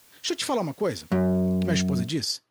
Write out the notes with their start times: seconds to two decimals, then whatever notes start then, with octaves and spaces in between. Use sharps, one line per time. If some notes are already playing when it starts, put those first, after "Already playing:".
1.12 F#2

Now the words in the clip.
Deixa eu te falar uma coisa que minha esposa disse.